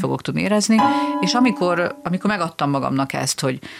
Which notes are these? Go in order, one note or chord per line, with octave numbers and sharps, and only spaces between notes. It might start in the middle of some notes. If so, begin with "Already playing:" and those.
C#4 D4 G#5 B5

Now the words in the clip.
fogok tudni érezni, és amikor, amikor megadtam magamnak ezt, hogy